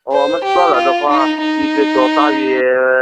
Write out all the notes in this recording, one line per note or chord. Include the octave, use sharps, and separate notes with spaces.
C5
G4
F4
D#4
D#4